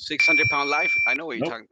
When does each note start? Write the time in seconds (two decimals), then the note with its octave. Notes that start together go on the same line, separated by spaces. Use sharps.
0.20 D7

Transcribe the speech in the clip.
Six hundred pound life. I know what you're Nope.